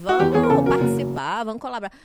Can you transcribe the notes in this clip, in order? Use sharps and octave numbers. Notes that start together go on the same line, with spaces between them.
F#4
E2 G4
E2 G#4
A#4
C#3 A4
F#3 A#4
F#1